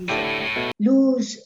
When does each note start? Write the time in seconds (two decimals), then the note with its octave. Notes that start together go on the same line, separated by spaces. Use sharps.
0.09 A2 D3 A3 E4 G4
0.24 A2
0.41 A2
0.56 B2 A3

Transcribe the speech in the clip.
dice, Luz,